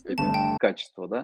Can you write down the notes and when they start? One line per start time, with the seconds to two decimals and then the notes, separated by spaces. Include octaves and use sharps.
0.18 G1 G2 D3 A3 A5
0.34 G5